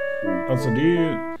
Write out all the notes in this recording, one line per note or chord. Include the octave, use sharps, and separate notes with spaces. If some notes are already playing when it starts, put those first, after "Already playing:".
Already playing: C#5 D5
E4
A4
E4